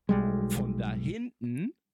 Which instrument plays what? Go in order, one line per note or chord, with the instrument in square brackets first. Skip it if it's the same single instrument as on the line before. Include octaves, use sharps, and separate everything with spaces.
[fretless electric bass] B1 G3 G#3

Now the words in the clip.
von da hinten